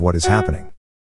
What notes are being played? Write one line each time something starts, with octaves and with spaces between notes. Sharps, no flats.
F#4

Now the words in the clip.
what is happening.